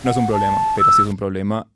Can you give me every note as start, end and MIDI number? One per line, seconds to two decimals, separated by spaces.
0.05 0.29 78
0.33 0.78 81
0.79 1.01 88